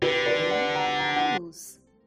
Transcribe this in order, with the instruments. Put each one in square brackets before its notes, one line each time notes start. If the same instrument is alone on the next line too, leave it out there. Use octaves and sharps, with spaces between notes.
[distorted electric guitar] D3 [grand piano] G4 B4
[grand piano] B4 D5
D5 F#5
F#5 A#5
F#5 A#5
F#5